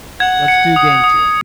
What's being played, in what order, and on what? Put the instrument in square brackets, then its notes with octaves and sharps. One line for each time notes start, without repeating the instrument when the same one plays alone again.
[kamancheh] F#5 [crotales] G#6
[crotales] C#7
D#6
D#6